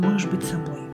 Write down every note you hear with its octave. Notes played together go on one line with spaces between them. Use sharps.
D3 F3
C3 E3
D3
C3 E3